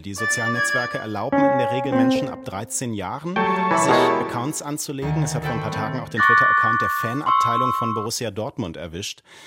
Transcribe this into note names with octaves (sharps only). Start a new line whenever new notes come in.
D5 A6
D5 G#6
C#4
C4
F#3 G3 A3 C#5 G5 A5
E3 E4 B4 B5
B2 G#3 G4 A#4 D#5
D2 D#3
A4 B4 C5 G5 B5 C#6
A3 C4
C#6 D6 F#6 A6 A#6
C6 C#6 E6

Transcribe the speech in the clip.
Die sozialen Netzwerke erlauben in der Regel Menschen ab 13 Jahren, sich Accounts anzulegen. Es hat vor ein paar Tagen auch den Twitter-Account der Fanabteilung von Borussia Dortmund erwischt,